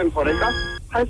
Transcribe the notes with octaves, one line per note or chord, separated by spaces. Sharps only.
A#2 F3 A#3 G#4 G#6